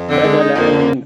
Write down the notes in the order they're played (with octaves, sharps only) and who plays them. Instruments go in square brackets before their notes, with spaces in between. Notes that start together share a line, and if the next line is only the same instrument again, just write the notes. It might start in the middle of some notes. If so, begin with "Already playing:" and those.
Already playing: [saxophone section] F2
[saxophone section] D3 [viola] C4
[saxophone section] G#3
D#4
[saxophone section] F2 [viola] A#3
[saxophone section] D3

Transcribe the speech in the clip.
بدل أن